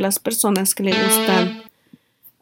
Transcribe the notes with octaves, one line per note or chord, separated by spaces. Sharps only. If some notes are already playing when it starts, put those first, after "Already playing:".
A3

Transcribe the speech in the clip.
las personas que le gustan